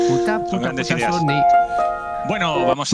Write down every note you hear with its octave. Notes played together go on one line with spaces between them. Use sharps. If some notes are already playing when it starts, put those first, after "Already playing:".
Already playing: A#3 F4 F5
G#5
F5
F5
D#5
F3 G#3 D#4 D#5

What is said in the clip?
puta puta puta. Sony. Bueno, vamos